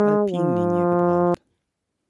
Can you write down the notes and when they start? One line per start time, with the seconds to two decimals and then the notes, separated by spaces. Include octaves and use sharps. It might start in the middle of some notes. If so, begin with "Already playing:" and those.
Already playing: G#3
0.31 F3